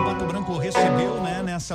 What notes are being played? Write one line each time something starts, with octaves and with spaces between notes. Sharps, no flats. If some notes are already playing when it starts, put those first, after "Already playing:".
Already playing: G2 F#3 C4 F#4 B4
D3 F#3 B3